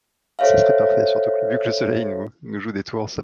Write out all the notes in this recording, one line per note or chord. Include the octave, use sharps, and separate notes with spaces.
A4 C5 C#5 E5 F5